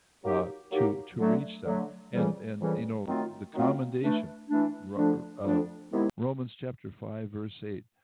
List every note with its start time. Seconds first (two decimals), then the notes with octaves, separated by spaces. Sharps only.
0.23 F#3 A#3 D#4 G4
0.71 F#3 A#3 D#4 G4
1.18 D3 F#3 A3
1.66 D3 F#3 A3
2.12 F2 C#3 E3 G3
2.60 F2 C#3 E3 G3
3.07 D#3 F#3 A3 C4 F4
3.54 D#3 F#3 A3 C4 F4
4.02 E3 A3 D4
4.49 E3 A3 D4
4.95 F2 D3 F3 A3 D4
5.44 F2 D3 F3 A3 D4
5.91 C3 D#3 G#3 B3 E4